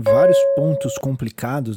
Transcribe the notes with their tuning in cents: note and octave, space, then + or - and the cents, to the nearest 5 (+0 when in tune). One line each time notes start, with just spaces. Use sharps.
C#5 -10 C6 +0